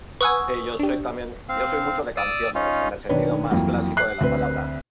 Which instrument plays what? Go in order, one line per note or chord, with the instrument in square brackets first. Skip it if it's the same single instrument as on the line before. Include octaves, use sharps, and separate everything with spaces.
[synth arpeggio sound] B4 F#5 G#5 [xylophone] C#6 D#6 E6
[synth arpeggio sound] D4 G4
[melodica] C4 F5
D5 D#6 E6
C#4 D#4 F4
[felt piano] B1 D#3 D4 B4 C#5
F2 E3 F#3 A#3
F#6 C7
D2 C4 B4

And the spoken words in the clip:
yo soy también, yo soy mucho de canciones, en el sentido más clásico de la palabra.